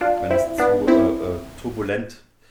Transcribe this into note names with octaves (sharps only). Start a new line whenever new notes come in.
D4 F4
C4 E4
B3 D4
C4 E4